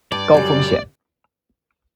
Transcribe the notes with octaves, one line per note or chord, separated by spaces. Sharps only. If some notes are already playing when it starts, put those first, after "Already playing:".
G2 D5
F#2 G3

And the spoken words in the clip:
高风险。